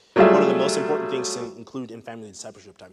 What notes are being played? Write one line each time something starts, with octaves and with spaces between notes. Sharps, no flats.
F#3 G3 A3 F4 G#4 E5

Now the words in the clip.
what are the most important things to include in family discipleship time?